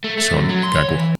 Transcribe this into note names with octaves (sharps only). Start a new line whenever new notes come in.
A3
A3
F#2
F#3
C6
C#5
E3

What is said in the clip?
se on ikään kuin